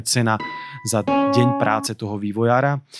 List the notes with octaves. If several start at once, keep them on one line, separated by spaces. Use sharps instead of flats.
B5
C#4